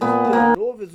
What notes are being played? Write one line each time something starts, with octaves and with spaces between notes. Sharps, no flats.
A#2 B3
A#2
A#3